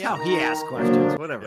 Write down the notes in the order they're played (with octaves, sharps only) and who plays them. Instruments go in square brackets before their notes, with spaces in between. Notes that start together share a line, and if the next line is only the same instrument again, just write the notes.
[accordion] D#3 A#5
[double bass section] D3 A#3 [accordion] F3 [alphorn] F#3 [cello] D4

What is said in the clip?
it how he asks questions. Whatever.